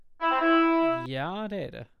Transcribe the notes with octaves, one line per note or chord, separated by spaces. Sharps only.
E4
C4
E4